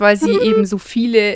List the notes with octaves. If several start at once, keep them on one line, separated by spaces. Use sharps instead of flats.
D#4
A#4
G4
B4
A4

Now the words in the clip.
weil sie eben so viele